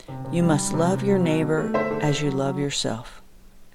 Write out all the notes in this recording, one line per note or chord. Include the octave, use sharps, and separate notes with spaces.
C3
C3
G3
G3
C3
C3
F#3
B2
B2
A3
D3 C5 E5
D3
D3
F#3
F#3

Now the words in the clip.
you must love your neighbor as you love yourself.